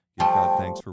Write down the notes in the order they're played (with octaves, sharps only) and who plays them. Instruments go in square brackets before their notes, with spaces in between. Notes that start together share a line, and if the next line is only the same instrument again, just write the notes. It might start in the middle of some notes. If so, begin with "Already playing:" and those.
[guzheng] F3 G3 A3 [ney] G5